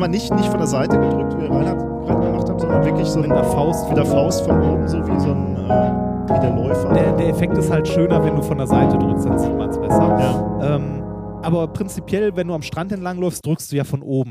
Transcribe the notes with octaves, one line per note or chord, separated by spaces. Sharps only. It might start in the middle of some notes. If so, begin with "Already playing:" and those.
Already playing: C#2 B2 A#3 A#4
B1 B2 G#3
E2 C#3 E3 G#3 A#4
C#2 C#3 E3 A#3
A#1 G#2 E3 A#3
B4
G#1 G#2 D#3 A#4 C#5
C#2 C#3 F#3 A#3 B4 D#5
F#5 A#5
E5 G#5
G#1 F#2 E3 A#3 D#5 F#5
C#5 E5
A#4 C#5
E1 E2 D#3 G#3 A#4
F#2 C#3 G#3
B1 B2 G#3 D#5 F#5
G#1 F#2 C#3 G#3 E5 G#5
B4 D#5
A#1 G#2 D#3 G#3 A#4 C#5
D#2 D#3 F#3 A#4
A#4
A#4 C#5
D#2 D#3 G#3 G#4 B4
G#1 F#2 C#3 E3 G#3
C#2 C#3 E3 A#3 A#4
G#4
A#4
A#1 G#2 E3 G#3 E5 G#5
D#5 F#5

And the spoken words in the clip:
mal nicht, nicht von der Seite gedrückt, wie Reinhard gerade gemacht hat, sondern wirklich so mit ein, einer Faust mit von der oben. Faust von oben, so wie so ein, äh, wie der Läufer Der, halt. der Effekt ist halt schöner, wenn du von der Seite drückst, dann sieht man es besser. ja. Ähm, aber prinzipiell, wenn du am Strand entlang läufst, drückst du ja von oben.